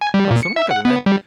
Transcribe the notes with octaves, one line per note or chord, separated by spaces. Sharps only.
G#5
G3
A#2
C#7
E5
F#5
B3
G3